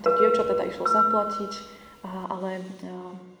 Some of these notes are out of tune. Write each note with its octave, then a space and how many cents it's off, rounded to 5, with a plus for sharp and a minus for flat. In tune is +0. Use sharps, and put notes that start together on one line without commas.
B4 -40
E6 +40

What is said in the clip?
to dievča teda išlo zaplatiť, ale